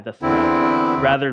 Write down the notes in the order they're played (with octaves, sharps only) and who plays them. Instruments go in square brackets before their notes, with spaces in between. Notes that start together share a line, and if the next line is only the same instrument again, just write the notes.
[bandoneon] E2 D3 C4 E4